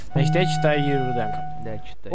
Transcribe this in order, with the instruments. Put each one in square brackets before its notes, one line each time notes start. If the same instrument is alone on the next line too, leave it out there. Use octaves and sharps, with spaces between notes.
[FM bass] D#3 [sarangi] F#5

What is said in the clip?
Значит, я читаю Юрию Руденко. Да, читаю.